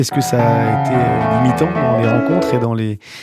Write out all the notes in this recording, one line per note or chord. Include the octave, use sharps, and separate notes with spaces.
E1 F#5
C#3 A5
C#3 F#5
E5
E2 F#5
A3
E2
A3 E5
C#5
C#4
E4
E4 A4
B4
A4